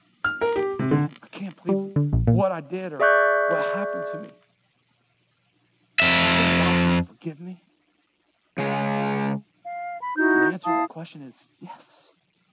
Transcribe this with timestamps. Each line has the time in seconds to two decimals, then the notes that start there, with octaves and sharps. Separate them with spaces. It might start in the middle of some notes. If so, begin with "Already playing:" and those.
0.24 F6
0.41 A#4
0.56 G4
0.79 C3
0.91 D3
1.69 G3
1.96 D3
2.13 A#1
2.27 A#2
3.00 G#4 D5 E5 C#6 F#6 G6
6.00 F2 E5
8.58 C#3 G#3
9.65 F5
10.01 B5
10.17 D#4 E4 F#4 G6
10.65 E4 F5 A5 D#6